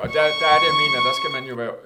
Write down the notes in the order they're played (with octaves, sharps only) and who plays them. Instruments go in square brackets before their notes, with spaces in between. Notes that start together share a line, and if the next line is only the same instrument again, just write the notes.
[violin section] C#6